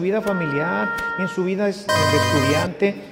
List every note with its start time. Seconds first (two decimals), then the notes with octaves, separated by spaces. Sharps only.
0.22 A#4
1.89 G2 B2 D#5 B5 C6 G6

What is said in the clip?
vida familiar, ni en su vida de estudiante,